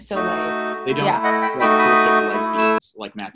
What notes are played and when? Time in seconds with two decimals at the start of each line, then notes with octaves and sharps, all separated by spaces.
0.15 A3 D#4 F#4
0.88 A3 E4
1.24 D#5 F#5
1.42 G5 B5
1.60 A3 D#4 F#4 G5 B5
1.79 B5 D#6
2.33 A3 E4
2.58 E6